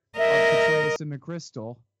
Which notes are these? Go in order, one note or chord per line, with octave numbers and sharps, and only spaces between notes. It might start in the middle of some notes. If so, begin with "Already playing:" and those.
A#4 D#5 E5